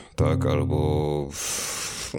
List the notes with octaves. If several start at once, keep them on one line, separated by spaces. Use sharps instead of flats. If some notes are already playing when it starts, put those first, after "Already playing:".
F#2 C3 C4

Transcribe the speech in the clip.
tak? Albo w,